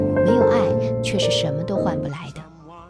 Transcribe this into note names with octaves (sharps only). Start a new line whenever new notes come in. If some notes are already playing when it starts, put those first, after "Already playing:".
Already playing: G1 F2 D3 A3 C5
C5
A#4
A4 C5
A#1 A#2 A3
C5
A#4 D5
F2 D#3 A#3 C5 D#5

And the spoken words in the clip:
没有爱却是什么都换不来的。